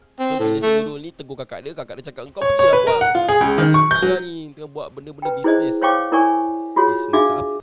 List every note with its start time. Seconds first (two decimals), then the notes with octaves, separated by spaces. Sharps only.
0.19 C4
0.39 A2
0.62 A3
2.42 C#5
2.59 C#5
2.73 B4
2.87 A#4
3.01 F#5
3.15 F4
3.28 G#4
3.41 C#2
3.58 D#3
3.74 C#6
3.91 G6
4.02 F#3
5.22 B4 G5
5.44 E4 G#4 C5 D5 D#5
5.82 C5 C#5 F5 G5 C#6 D6
6.12 E4 A#4 C#5 D5 G#5 C#6
6.76 F4 F#4 G#4 C#5
7.13 D4 F#4 G#4 E5 F5 D6